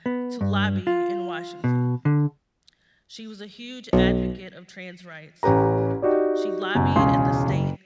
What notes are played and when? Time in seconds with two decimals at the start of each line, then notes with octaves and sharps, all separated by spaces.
0.06 B3
0.41 G2
0.87 F4
1.64 B2
2.05 D3
3.93 B1
5.43 A1 C#4 G4 B4 A#5
6.02 D#4 F#4 G4 D5
6.75 F#1 F#2 B2
6.96 E1 C#2 C#3 G#5 C6
7.48 F#1